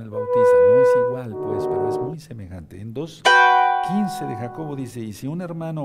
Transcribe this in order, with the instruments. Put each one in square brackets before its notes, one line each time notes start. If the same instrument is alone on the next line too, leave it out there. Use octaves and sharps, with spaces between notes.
[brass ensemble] B4
D#2 D3 D#4 F#4
[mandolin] F#4 B4 G5